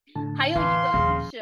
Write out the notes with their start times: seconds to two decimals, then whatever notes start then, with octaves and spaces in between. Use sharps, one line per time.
0.15 A2 D3 A5
0.55 E3 E4 F5 C6
0.94 D#2 A#2 C#3 F3